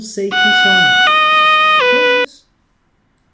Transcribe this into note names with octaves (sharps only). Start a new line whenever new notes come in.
F#5
D#5
B4